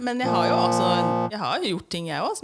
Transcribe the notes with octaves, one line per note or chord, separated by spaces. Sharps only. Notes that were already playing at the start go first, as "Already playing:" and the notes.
A#2 F3